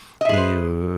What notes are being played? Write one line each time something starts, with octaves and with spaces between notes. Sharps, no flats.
G#4 B4 C5 D#5 E5